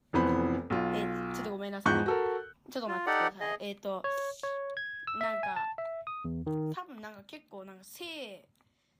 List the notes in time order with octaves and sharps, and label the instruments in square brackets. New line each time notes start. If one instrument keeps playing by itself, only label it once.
[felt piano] F1 F2 E3 B3 C5 B5
B1 F4
E2 G#2 F3 C#6 F#6 G6
F#4 A4 A#4
[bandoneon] F4
D#4 G4 A4 D5 F#5
G#4 D#5
[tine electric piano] C#5
C#5
G#6
E6
E5
G#5
A5
E5
D#6
E2
D#3